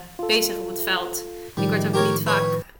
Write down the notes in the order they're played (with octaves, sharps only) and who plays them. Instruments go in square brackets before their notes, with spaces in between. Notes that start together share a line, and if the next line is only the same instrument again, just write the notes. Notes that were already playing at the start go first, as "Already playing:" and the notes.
[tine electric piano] F4 A4
[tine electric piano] A2 D#3 F3 [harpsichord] G3
[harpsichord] G4 A#4 C#5
B4 C#5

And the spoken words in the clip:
bezig op het veld. Ik werd ook niet vaak